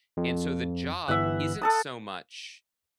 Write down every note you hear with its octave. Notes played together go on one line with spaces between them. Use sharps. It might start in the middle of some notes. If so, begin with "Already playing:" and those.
F2
G1 E3 E5 F#5
A4 A5 D#6